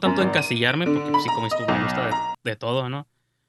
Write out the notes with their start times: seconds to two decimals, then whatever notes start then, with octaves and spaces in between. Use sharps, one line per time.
0.05 F#2
0.19 G#1
0.38 D#7
0.68 D7
0.86 D3
1.14 B5
1.28 A#5
1.51 D#5
1.68 B1
2.11 A#5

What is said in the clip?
tanto encasillarme, porque sí, como tú, me gusta de, de todo, ¿no?